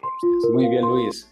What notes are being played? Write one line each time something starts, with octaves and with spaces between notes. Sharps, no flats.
C6
F4
A#4
F5
C6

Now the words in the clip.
Buenos días. Muy bien, Luis.